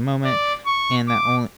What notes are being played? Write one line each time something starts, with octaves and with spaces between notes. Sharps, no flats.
D5
C#6
D6